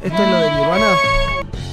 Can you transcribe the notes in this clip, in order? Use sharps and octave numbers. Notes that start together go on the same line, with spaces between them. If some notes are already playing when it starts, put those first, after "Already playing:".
E4
C#5 C#6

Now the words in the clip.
Esto es lo de Nirvana.